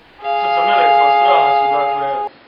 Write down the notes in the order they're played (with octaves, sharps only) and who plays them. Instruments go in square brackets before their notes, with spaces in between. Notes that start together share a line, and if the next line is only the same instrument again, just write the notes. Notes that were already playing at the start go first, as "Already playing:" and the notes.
[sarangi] G#4 [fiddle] F5